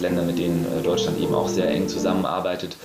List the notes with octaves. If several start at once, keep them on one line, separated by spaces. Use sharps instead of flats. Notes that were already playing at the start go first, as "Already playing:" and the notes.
F3 C4 F4 C5
F3 C4 F4 C5
A#2 G3 A#3 F4 A4
A#2 G3 A#3 F4 A4
F3 A3 D4 A4
F3 A3 D4 A4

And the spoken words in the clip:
Länder, mit denen äh, Deutschland eben auch sehr eng zusammenarbeitet.